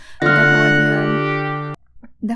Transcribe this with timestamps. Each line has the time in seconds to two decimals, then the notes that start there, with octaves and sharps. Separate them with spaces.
0.22 D3 D4 F4 F#5 F6 A#6
0.92 G4